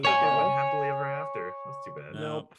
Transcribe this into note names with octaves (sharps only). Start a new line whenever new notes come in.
C#5 G#5